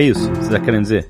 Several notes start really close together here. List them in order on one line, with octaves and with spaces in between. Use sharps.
F2 A2 C3